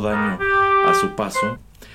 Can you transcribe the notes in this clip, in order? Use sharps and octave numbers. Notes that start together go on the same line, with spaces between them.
G3 A#3 B3 D#4 A4 A#4
G4
B4 C5 F#5 C6